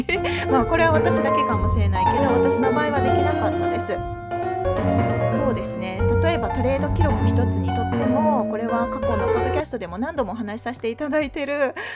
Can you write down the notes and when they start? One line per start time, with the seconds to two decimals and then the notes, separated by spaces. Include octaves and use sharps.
0.09 F#2
0.16 F4
0.38 F4
0.49 A4
0.60 A2
0.77 A#2
0.88 F#2
0.94 A2 A#4
1.05 C5
1.17 D#5
1.28 C6
1.51 F#2
1.62 F2
1.95 F#2 A#5
2.06 A2 A5
2.18 F#2 C#5
2.29 A#4
2.60 C3 A4
2.73 A#2
2.84 A2
2.96 F#2 F#4
3.07 F4
3.19 F4
3.30 D#4
3.52 F4
3.64 F4
3.98 A2
4.31 F4
4.42 F#4
4.64 F#2 C#5
4.76 A2 D#5
4.82 F#2
4.87 F5
4.98 A#2 F5
5.10 D#5
5.21 C#5
5.32 A2 C5
5.45 A#2
5.57 A2
5.99 F#2 A#4
6.33 F#2 F5
6.45 F2
6.50 A5
6.55 F#2
6.67 F2
6.78 F#2
6.90 F#2
7.00 F#2 A5
7.09 A2
7.19 F#2
7.68 F#5
7.92 A#2
8.02 A2 D#5
8.69 C5
9.02 F2 C#5
9.11 C5
9.19 A#4
9.25 F2 A4
9.36 F#4